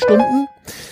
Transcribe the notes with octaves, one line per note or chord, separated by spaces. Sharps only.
B4
D5
C5
G#5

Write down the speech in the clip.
Stunden.